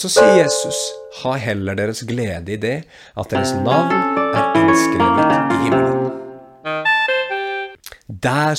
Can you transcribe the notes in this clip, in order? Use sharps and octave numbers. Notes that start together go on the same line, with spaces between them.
A4 C5 D5 G#5 C6
C3
C#4
A4
D5
C#4
E3
C#5
A#3
D#3
C#3
F4
C3
D#3
A5
C5
G4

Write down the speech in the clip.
så sier Jesus ha heller deres glede i det at deres navn er innskrevet i himmelen. Der